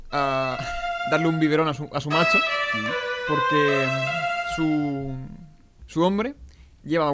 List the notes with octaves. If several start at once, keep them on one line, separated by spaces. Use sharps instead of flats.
E5
F5
E5
D5
B4
C5
E5
F5